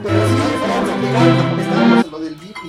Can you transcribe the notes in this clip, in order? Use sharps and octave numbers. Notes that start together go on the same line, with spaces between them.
G#2 E4
C4
C4
G3
B3
C3
E3 E4
E3
G3
A#3 F4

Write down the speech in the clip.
Pero sí, Porno, que estábamos en lo del virus.